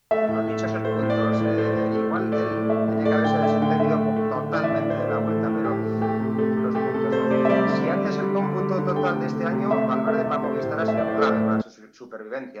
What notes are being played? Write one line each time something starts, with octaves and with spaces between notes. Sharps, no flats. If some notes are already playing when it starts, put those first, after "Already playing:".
A3 E5
A2
A3
A2
A3 C5
A2
D5
A3
D5
A2
A3 C5
A2
A3
A2
A3 D5
A2
A3 E5
A2
A3 D5
D3 G5
G5
A3 E5
D3 G5
A3 E5
D3
A3
D3
E3 D5
E5
A2 D5
A2 C5
A3
E3 A4
A2
A2 G4
A3
A3 G4
C3
A3
C3
A3 G4
C3 A4
A3 C5
C3 D5
E5
G3 D5
D3
G3
D3
G3
D3
G3
D3
A3 G5
C3
A3
C3
A3 E5
C3
A3 E5
C3
A3 C5
A2
A3
E5
A2 D5
C5
A3 A4
A2